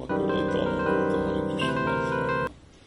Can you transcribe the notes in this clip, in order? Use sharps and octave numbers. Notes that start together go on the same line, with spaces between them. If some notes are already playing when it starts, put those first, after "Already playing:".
F#2 D#3 G3 B4
C5
B4
A#4
C5
F#2 D#3 G3 B4
D2 C3 E3 C5
B4
C5
A#4
B4
C5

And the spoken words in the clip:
akkor egy dallam volt a Hari Krishna mantrára.